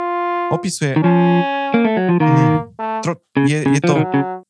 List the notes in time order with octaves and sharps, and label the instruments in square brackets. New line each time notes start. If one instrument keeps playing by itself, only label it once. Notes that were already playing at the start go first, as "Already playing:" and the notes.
Already playing: [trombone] F4
[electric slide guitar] D#3
[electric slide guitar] F3 [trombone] C#4
[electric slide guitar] A#3
A3
F#3
F3
[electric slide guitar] D#3 [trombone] A#3
[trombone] A3
[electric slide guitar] C#3
C#3
F3
[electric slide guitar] D#3 [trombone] F#3
[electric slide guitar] C#3